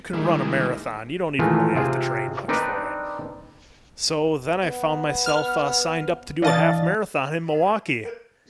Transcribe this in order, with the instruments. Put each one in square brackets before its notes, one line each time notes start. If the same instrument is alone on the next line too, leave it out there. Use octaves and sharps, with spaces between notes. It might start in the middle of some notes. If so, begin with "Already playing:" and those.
[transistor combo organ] D3 D#3 G3 G#3 A#3 E4
[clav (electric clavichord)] D#3 E3 G#3 A3 F4
C3 C4 F4 G#4
C4 D4 D#4 A#4 B4 D5
[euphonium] B3
[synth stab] F6
[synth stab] E3 D#5 A6 [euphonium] D4 [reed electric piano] D5 F5 A5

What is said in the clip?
can run a marathon. You don't even really have to train much for it. So then I found myself uh, signed up to do a half marathon in Milwaukee.